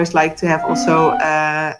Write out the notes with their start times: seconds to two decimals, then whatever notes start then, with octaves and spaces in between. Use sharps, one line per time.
0.57 F5
0.69 B3 C#4
0.97 F#5 G5